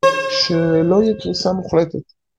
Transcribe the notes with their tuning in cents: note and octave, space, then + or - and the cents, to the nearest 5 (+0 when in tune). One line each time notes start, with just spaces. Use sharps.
C5 +40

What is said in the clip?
שלא יהיה קריסה מוחלטת.